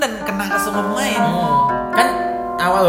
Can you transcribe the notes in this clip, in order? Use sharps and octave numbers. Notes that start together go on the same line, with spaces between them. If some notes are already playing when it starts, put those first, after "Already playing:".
D4
G4
G#2
A#3
B5
B2
F4